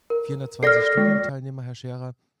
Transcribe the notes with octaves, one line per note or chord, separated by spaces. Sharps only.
A#4
A4 D5 F6 A#6 C7
G#3